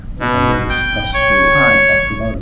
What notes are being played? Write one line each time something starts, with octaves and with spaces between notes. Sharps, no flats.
B2
G5
C#5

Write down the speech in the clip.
なんか電子化して、はい。なんか配ると